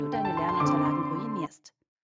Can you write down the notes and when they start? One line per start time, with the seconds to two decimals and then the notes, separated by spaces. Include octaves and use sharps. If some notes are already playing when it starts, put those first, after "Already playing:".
Already playing: D3 A3
0.13 G5
0.25 A5
0.37 C6
0.49 C6
0.60 D3 C4 D6
0.85 C6